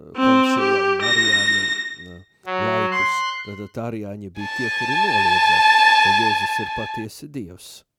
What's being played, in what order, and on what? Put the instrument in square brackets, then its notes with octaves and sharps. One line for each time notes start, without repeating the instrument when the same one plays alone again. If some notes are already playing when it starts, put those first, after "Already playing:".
[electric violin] C4
G4
A#6
[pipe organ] F#3
C6 F#6
[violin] G#5 A5